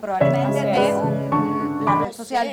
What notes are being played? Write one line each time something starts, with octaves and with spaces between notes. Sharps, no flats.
C#3 C#5 E5
G#3
G#3 B4 D5
C#3
D3 A5 C#6
D4
D3 B5 D6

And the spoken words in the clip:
Probablemente Así de es. un- un- la red No social sé.